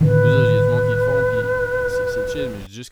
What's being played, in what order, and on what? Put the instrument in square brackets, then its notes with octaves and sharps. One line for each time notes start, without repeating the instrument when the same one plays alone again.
[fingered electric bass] A2 D3 D#3 [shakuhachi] B4